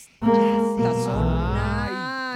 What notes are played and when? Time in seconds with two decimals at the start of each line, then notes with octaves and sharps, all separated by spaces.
0.23 G#3 A#3
0.78 B2 A#3
1.11 B1 E3
1.50 G#2